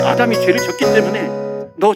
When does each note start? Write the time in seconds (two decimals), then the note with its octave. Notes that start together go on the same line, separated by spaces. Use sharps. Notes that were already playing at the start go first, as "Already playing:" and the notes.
Already playing: B2 F#3 B3 E4
0.34 C#5
0.58 B4
0.82 C#3 G#3 B3